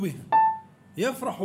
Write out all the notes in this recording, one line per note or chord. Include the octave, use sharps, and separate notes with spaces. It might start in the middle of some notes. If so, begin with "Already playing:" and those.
A5